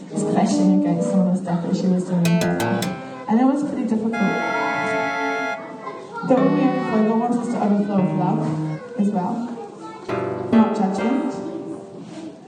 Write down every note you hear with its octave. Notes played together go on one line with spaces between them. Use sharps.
D#3 G3 G#4
D4
A#3 B4 D5
A3
F2
A#2
C3
C#4 A4 E5 F5 G#5
E3 G3 F#4 D6
D#3
G2 B2 F3 E4
G3 A3 G#4 E5
G3 A#3 C5